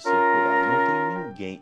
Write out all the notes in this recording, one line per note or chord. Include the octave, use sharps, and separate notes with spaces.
C#4 F4 A#4